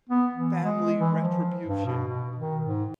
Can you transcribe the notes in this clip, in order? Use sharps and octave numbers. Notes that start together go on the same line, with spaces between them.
B3
E3
G#3
E3
F3
G2
B2
B2
D#3
G#2